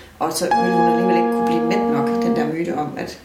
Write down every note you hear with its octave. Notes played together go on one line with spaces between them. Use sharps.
A#3 G#5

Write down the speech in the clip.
og så ville hun alligevel ikke kunne blive mæt nok, den der myte om, at